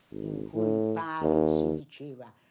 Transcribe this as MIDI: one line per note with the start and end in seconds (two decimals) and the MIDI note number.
0.11 0.45 32
0.55 0.97 45
1.21 1.77 39